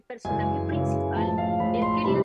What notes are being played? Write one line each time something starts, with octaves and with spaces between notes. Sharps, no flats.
F#2 C#3 E3 G#3 G#5
F#2 C#3 E3 G#3
A2 F3 G#3 A5
F5
A2 F3 G#3 B5
C6
C3 E3 G3 B5